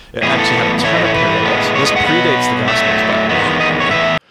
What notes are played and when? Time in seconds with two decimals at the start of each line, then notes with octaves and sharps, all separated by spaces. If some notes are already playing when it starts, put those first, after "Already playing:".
0.23 A2 E3 B3 G#4
0.38 A4
0.84 A2 E3 A3 C#5
0.95 D#5
1.05 C#5
1.14 B4
1.45 A2 G#3 B3
1.76 C#5
1.86 D#5
1.96 F#5
2.06 B2 F#3 B3 F#5
2.68 A2 F#3 A3 E5
3.29 E2 D#3 G#3 B3
3.60 D#5
3.80 C#5
3.90 A2 E3 B3 E5